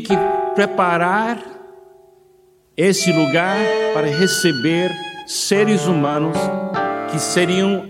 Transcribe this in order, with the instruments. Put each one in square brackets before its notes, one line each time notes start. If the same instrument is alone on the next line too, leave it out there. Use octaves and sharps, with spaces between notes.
[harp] F#4 G4 E5 G#5
[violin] E5 D7
A3 D#5
F#6
G#5
[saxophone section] D3
[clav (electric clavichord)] F#3 G3 C#4
[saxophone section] A2 E5 F5 [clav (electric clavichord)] D4 G4 A4